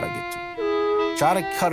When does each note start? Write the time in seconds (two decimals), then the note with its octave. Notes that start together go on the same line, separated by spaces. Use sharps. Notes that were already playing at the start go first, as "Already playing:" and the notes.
Already playing: F4
0.56 E4 A#4
0.61 G#4
0.98 E4
1.39 G4